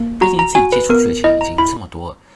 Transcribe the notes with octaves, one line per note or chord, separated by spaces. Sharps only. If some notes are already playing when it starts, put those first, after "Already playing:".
Already playing: A#3
F#4 A#5
A#5
F#4 G#5
B4
B3 A#4
E4 D#5
A#5
E4 B5